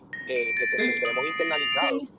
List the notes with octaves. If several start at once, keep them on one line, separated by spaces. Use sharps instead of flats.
A#6
D7
A6
C7
D#6
D7
A#6
F7
D7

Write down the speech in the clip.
que tenemos internalizados